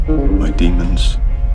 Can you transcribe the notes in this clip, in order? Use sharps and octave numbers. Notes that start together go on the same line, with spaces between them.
D#3
C#3
G2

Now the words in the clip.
my demons,